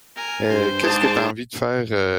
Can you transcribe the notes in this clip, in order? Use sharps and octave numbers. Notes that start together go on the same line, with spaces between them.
A#4 G#5
G2 C5
G#2 D4 G#4 A5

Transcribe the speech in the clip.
Qu'est-ce que tu as envie de faire